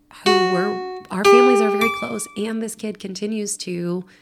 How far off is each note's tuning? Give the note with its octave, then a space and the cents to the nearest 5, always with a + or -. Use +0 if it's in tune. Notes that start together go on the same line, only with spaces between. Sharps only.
F#4 -5
G4 +30
D6 -20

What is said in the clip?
who we're, our families are very close, and this kid continues to